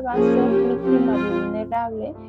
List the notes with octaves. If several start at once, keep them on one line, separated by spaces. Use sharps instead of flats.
F3 A#3 C#4 G#4
G4
F3 C4 G4
F4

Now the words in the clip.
va a ser víctima vulnerable